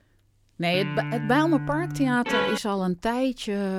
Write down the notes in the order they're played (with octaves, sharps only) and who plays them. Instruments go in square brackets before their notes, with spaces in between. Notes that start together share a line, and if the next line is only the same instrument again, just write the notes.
[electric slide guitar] D3
[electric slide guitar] G3 A4 [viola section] C#4 B4